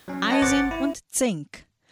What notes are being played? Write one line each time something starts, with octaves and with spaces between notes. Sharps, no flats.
F#3 C#4
B4 C#5 D#5 F#5 A5 A#6
G1 C5 F#5 D6 A6
E4